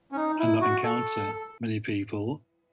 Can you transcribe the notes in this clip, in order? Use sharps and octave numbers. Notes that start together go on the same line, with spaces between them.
C#4
D#4
E4
F#4
A4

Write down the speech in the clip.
and not encounter many people.